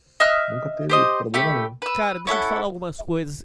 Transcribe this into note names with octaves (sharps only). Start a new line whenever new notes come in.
D#5 E5 F6 F#6
G4 C5 D#5
A3 G4 B5
B4 E6
C#4 E4 A4 F#5